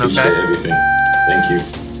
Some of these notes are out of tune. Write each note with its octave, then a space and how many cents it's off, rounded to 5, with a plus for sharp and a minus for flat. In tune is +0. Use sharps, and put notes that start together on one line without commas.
A#4 +0
G5 +0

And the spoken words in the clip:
Appreciate okay. everything. Thank you.